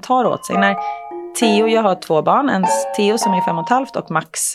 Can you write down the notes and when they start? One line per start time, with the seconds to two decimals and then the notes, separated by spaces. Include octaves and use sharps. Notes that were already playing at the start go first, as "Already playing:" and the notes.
0.25 C6
0.52 A4 F5 G5
0.78 G#5
1.11 F4
1.42 D#4 E4 B4 F5 F#5
2.63 C#5 G5 A5
3.21 F5 A#5